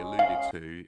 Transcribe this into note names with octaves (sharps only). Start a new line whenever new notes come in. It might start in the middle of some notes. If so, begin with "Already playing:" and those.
Already playing: G#3 C#4 G#4
F5